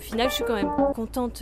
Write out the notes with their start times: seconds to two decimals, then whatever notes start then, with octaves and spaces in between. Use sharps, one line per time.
0.25 D5
0.41 A#4
0.62 D4
0.78 C#4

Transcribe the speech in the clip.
final, je suis quand même contente